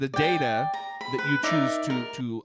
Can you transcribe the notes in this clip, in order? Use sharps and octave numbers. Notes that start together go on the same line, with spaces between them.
D5 G5
A#5
B5
B4
D#4 A#4 D5 E5
A#4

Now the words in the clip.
the data that you choose to to